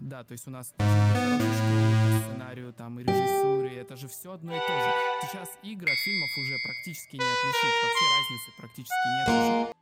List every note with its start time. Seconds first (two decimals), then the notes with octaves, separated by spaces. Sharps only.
0.79 G#2
1.15 B3
1.40 A2
3.08 G4
4.51 G4 B4 F#5 A5
5.87 C7 C#7
7.19 B4
7.53 A#4
7.95 C6
8.92 F#5
9.26 G#3 A#3 F4